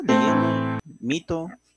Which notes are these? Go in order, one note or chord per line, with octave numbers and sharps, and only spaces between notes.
A3 C4
A2 E3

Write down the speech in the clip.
¿Leyenda? ¿Mito?